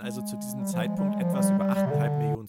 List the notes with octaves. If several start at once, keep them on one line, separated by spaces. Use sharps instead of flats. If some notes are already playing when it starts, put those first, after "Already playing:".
Already playing: G#3
G3
F3
G#3
G3
G#3
F3
G3
G3
G3
C3
D3